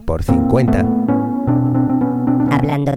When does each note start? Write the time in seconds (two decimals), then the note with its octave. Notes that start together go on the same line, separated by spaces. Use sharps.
0.28 A2 A#3 C4
0.68 A2 A3 B3
1.08 A2 B3 C#4
1.47 B2 C4 D4
1.74 C4 D4
1.87 B2 C4
2.01 B3 C#4
2.27 B2 C4 D4
2.40 D4
2.47 B3 C#4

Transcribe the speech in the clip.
por 50, Hablando